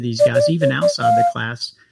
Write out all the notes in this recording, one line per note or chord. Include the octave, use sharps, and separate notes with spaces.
D5
C#5
D5
C#5
D5
F5